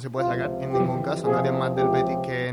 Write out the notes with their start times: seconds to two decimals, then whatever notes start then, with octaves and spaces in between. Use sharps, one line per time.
0.19 C#2 C3 F3 F4
0.71 F2 E3 G4
1.24 E2 C3 F3 G#4
1.76 C#2 C3 F3 G4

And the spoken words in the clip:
se puede sacar en ningún caso. Nadie es más del Betis que